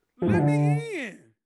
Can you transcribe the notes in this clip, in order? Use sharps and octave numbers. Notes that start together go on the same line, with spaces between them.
F3
G#2
F3
D3